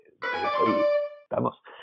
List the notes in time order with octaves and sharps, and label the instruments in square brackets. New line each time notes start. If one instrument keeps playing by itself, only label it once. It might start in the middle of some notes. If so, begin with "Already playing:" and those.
[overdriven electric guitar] B4
G#5
D5
C6
D5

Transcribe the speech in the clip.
proyecto BID. ¿Estamos?